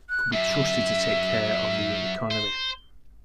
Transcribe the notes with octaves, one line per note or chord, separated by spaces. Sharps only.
F#6
F#2 E5
C5